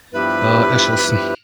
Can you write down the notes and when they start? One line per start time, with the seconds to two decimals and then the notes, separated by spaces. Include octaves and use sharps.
0.12 G2 F3 B3 E4 G4 B4
1.02 G2 F3 B3 E4 G4